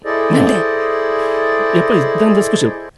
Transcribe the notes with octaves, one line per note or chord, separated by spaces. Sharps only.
E4 G#4 A4 C5 D5 D#5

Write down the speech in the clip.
まあなんで？やっぱりだんだん少し